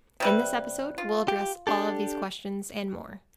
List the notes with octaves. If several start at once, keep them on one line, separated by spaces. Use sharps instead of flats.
C3 G3 B4
F4
G4
D4 G4 A4